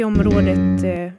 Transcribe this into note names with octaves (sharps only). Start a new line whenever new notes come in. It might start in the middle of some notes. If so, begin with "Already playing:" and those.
F2
G#2
F#2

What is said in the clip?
i området eh,